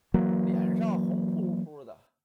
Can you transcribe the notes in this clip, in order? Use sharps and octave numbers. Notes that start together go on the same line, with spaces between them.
E3 F#3 A#3